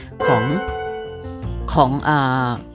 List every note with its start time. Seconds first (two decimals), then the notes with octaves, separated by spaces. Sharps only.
0.20 A4 B4 C5 F#5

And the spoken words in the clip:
ของของอ